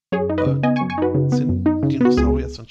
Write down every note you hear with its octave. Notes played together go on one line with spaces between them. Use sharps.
F#2 G#4 C#5
D#4
B4 D#5
C#3
B3 D#5 G#5
G#5 C#6
F#2
G#5 C#6
D#4 F#4 B4
C#3
B3
F#2
D#4
C#3
B3 F#4
C#2 G#4